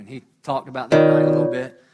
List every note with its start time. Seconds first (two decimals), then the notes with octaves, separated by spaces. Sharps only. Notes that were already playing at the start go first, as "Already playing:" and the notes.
0.92 D#3 F4 C#5 D5